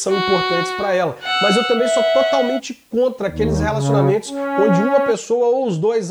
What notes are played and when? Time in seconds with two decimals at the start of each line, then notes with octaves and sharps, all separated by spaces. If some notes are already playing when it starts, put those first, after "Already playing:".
0.10 F#4
1.23 F#5 E6
1.79 E5 F#5
3.25 D#2
3.65 C#3
4.28 C#4